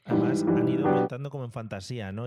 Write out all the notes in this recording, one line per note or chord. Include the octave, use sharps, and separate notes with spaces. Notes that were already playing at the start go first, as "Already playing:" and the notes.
G#2 E3 G3
G#2 E3 G3
F#3 B3 D4 G4